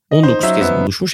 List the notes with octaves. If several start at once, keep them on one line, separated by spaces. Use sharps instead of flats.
D#5
D#4 C5
F#3 E5
B3 E5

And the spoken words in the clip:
19 kez buluşmuş.